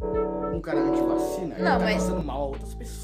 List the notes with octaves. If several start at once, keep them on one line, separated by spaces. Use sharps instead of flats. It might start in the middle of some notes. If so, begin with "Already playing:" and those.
Already playing: E2 D3 F#3
A4
A4
E2 D3 F#3 E4
E2 D3 F#3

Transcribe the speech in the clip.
Um cara anti-vacina, ele tá mas- causando mal a outras pessoas.